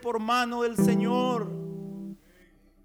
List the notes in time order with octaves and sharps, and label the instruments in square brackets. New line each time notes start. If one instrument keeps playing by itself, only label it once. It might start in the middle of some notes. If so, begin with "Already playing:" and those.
[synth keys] E3 G3